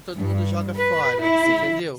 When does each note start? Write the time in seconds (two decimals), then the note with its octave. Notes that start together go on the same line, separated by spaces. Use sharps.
0.15 G2
0.76 B4
1.21 E4